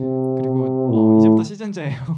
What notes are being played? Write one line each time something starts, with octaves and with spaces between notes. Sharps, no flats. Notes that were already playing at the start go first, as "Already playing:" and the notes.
Already playing: C3
A2